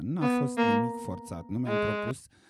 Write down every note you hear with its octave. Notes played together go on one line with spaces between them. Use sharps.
B3
A#3
G#3